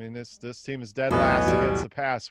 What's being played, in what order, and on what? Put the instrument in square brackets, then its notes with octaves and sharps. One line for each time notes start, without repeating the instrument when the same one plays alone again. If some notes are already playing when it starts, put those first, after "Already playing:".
[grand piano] B1 E2 A2 [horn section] B3 D#5 G#5 [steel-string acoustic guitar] F#4
[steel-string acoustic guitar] G3 F#4